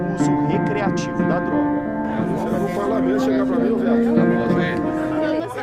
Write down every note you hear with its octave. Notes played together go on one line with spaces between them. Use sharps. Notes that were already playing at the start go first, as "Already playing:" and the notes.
Already playing: D3 F3
D3
F3
F3
F3
D4
A3
F3
F3
C4
C4
A#3
A#3
F3
F3
D#4
D#4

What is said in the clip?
uso recreativo da droga. Isso é do parlamento chegar para mim, o Veto. É